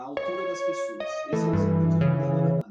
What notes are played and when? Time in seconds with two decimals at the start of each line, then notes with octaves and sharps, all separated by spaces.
0.17 C#5
1.00 D#5
1.33 E3 A3
1.53 G2
2.01 C#3